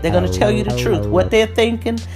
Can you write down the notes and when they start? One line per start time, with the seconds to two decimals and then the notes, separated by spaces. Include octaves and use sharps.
0.09 G#2
0.17 F#2
0.42 B2
0.68 B2
0.93 G#2
1.18 F#2